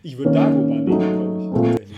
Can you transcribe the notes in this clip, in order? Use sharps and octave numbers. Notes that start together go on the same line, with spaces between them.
D#3 A#3 C#4
F#3 A3 D#4
A#2 A3 C4